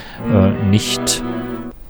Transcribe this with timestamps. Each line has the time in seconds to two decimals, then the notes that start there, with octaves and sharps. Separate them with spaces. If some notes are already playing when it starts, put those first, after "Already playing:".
0.17 A#2 F3 A#3
0.51 D#3 G3 B3
0.85 B2 G3 B3 E4
1.18 A#2 F#3 B3 E4